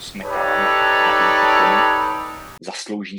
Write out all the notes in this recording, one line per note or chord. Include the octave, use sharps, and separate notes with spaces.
D#4 G4 A4 B4 C#5 D5